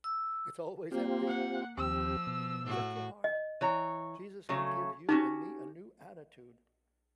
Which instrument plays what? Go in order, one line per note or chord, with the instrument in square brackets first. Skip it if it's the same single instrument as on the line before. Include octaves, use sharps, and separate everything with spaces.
[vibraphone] E6
[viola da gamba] A#3 [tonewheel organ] C4 F4 G4
[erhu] F#5
[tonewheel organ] D#2 C4 G4 [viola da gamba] F3 [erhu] E6
[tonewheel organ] B2
[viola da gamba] A2 F#4
[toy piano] D#5
[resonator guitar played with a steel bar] E3 C#5 A#5
C#3 F#3 A3
[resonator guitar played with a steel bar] C#4 F#4 G4 [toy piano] D#4